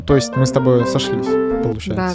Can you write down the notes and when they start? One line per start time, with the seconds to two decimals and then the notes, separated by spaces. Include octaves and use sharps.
0.09 A#3 D5
0.33 C5
0.45 C3
0.55 A#4
0.80 G3 C5
1.03 G4
1.14 C3
1.26 A4
1.50 A#3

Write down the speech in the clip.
то есть мы с тобой сошлись, получается.